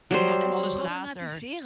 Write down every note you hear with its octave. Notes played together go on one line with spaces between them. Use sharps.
F#3 G3 C5